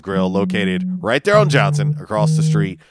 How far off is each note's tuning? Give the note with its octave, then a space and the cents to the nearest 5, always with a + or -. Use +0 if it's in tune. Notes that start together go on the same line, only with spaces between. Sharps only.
F#3 -15
D3 +5
D#3 +15